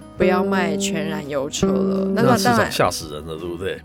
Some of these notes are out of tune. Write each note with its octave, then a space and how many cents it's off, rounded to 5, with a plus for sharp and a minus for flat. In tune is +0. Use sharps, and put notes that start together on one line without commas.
G3 +15
G3 -25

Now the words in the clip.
不要卖全燃油车了，那那当然吓死人了，对不对？